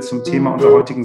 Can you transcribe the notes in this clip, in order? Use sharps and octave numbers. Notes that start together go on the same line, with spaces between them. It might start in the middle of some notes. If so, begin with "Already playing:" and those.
Already playing: B3 B4
F3 F4
E3 E4
E3 E4
C#3 C#4 G#4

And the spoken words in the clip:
zum Thema unserer heutigen